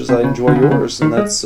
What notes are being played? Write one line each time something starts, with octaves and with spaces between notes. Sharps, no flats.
C3
C#3
D3
C#3
D3
C#3
D#3
G#3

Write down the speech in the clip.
as I enjoy yours, and that's